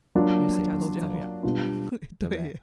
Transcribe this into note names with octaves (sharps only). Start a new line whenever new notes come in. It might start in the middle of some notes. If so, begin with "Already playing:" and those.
F#3 A#3 D4 F4
B2 G3 B3 D4 F4